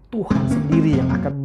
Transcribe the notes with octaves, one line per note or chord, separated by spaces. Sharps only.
F2 C3 G#3 C4
A#3 C#4
G#3 C4
F2 C3 A#3
G#3
F#3 A#3